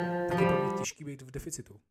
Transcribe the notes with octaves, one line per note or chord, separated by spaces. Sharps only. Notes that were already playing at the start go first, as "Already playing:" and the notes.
Already playing: F3
F3
G3